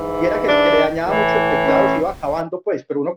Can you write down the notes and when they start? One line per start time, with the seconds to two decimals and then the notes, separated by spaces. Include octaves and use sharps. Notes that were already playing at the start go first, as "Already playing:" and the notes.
Already playing: G#2 E3
0.47 D4
1.05 A2 E3
1.63 C#4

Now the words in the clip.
y era que se le dañaba mucho el teclado, se iba acabando, pues, pero uno